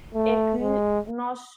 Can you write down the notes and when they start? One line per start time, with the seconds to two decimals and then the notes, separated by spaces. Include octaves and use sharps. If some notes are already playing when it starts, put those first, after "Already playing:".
0.14 A3
0.59 G#3